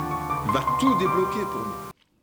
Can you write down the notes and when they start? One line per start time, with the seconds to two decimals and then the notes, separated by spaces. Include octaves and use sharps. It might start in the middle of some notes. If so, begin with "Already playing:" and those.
Already playing: D#2 D3 F3 C#6 D6
0.11 C#6
0.30 C#2 D6
0.49 C6
0.67 B2 C6
0.87 C6
1.05 G3 D6